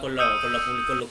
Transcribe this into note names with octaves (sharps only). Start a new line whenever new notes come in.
D#6 E6 G6 C#7 D#7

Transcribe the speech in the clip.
con lo, con, lo, con lo